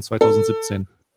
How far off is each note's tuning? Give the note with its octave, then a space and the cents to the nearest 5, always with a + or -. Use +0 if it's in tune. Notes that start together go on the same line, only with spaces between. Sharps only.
A4 +20